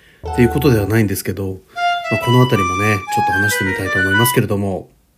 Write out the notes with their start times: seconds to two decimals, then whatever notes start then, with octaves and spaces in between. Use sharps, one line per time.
0.24 D#2 A4 F#5
1.76 F5
2.03 E5
2.21 B5
2.55 D6
3.07 G#5
3.31 G6
3.51 B4
3.65 A#4
3.84 D5
3.97 F#6
4.13 B5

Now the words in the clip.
っていうことではないんですけど、まあ、このあたりもね、ちょっと話してみたいと思いますけれども、